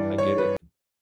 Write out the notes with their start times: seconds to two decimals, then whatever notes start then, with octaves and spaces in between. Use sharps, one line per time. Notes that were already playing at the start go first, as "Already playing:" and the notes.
Already playing: G2 E3 D5
0.18 C#5
0.38 B4